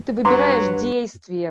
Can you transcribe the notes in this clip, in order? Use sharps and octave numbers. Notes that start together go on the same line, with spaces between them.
G2 F#3 B4 A#5 C6 D6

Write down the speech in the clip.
ты выбираешь действия